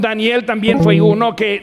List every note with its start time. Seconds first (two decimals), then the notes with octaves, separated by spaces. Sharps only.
0.68 G3
0.74 C#4
0.80 E3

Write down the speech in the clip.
Daniel también fue uno que